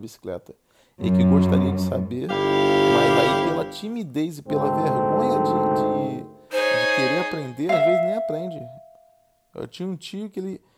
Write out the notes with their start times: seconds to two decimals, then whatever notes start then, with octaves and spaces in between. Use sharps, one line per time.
1.01 F#2
2.30 G1 E4 G4 F5
4.48 D2 G#2 D#3 A3 C4
6.52 D#4 G#4 C5 C#5
7.69 E5 F5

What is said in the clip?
bicicleta e que gostaria de saber mas aí, pela timidez e pela vergonha de, de, de querer aprender, às vezes nem aprende. Eu tinha um tio que ele,